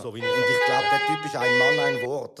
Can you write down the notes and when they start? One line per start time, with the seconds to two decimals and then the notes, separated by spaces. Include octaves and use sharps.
0.21 B4
0.61 G#4
1.41 B4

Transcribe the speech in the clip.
so wie ich und ich glaube, der Typ ist ein Mann, ein Wort.